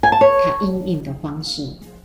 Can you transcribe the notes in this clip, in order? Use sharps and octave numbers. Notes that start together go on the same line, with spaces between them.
G#5
A5
C#5